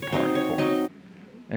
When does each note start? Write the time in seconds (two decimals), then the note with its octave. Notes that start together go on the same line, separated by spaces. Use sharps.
0.02 C#5
0.12 F#3 C4 D#4 C5
0.35 C#5
0.58 F#3 C4 D#4 D#5